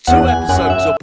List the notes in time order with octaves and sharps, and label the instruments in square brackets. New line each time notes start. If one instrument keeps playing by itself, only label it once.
[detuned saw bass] E2 [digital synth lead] F#5
[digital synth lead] G#5
[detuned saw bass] F#2 [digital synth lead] F#5
[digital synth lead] E5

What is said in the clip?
two episodes up